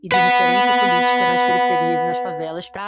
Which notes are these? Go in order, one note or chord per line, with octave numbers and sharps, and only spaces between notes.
B4 F#5